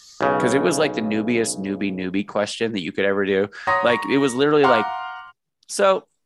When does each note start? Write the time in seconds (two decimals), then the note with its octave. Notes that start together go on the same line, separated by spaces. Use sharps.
0.21 B1 C#3
3.67 C#5 F#5 A#5 C6 D#6 A#6
3.87 A#5 C#6
4.63 F5 F#5 A#5 C6 D6 F6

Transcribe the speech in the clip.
Because it was like the newbiest newbie newbie question that you could ever do. Like it was literally like, so,